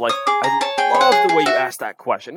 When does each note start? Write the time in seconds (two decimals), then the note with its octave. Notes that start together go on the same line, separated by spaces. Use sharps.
0.09 C#5 D#6
0.27 G#4 D6
0.43 G#4 A#5
0.61 C#5 A5
0.78 G#4 G5
0.94 C#5
1.01 F#5
1.12 G#4
1.29 G#4
1.46 F#4 E5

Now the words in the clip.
Like, I love the way you asked that question.